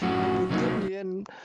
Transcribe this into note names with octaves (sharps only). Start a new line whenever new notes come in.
F#2 A2 F#3 F#4
C3 F#3 A#3 D#4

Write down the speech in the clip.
nyebutkan yen